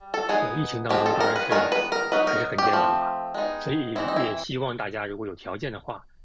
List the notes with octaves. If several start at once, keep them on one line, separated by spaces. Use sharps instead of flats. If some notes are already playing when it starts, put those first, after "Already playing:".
Already playing: G3
A4
G#3 B3 D#4 G#4
F3 G#3 C4 G4
A4
A#4
B4
D#3 G#3 B3 D4 A#4
B4
A#4
F#3 B3 D#4 B4
A#4
G4
F3 A3 C4
G#3 B3 D#4
E3 G3 C4 D#4 E4
D#4
E4